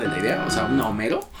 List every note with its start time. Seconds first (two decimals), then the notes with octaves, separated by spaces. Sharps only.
0.05 D#3 F#5
0.27 F#3
0.48 E2 F#5
0.70 D#3